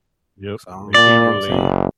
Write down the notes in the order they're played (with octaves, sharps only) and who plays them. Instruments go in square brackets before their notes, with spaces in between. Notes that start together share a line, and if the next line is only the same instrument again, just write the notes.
[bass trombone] A#2 [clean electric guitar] D5
[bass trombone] F#1